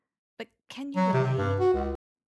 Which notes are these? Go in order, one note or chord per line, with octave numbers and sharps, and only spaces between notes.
F#3
C3
C3
G2
F#4
C#2